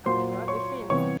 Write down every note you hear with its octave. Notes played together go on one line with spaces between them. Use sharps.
A#2 F#3 A#3 C5 C6
C#5 C#6
C3 E3 G3 B3 C#5 C#6